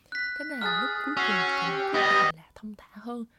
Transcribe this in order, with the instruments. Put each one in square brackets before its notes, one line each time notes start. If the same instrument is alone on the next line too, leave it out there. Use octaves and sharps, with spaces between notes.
[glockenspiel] F#6 B6
[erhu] G#4 [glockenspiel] F6 F#6 A6
[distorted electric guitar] C#4 [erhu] F#4 [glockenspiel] E6 C7
[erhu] G4
[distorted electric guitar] G3 B3 [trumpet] D#5